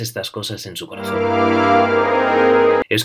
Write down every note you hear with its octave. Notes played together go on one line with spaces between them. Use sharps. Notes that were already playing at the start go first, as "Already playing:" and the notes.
G2 A#3 E4 F5 D6 F6
C4 D#4 G#4 A#4
G#4 B4